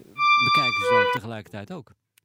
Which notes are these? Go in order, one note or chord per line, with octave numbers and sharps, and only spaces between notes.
D6
B4